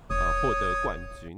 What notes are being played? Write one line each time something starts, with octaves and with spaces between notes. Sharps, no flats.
E1 C#5 D#6